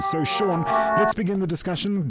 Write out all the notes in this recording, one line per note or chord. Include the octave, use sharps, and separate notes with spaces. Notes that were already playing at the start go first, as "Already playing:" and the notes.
Already playing: G4
F#3
A#3
C#4
A3 G4
F#4
A3 F#4